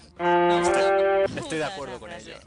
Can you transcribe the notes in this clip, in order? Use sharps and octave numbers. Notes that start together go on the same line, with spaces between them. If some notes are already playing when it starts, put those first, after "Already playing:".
F3
G3